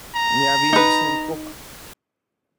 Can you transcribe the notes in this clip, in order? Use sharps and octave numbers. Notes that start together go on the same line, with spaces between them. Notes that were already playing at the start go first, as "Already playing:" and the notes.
A#5
D#4 B4